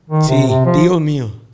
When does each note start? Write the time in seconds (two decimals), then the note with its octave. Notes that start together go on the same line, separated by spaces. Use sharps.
0.10 D#3
0.29 C3
0.47 C3
0.66 F3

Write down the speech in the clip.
Sí, tíos míos.